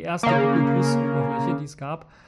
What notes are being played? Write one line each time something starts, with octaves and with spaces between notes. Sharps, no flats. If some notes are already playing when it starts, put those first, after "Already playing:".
C#3 A#3